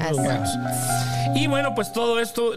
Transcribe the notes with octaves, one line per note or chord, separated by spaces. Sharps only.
C#4 E5 F#5
F5 G5
B2
E5 F#5
F#5
B2 F5 G5
C#4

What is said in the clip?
Así. nos vamos. Y bueno, pues todo esto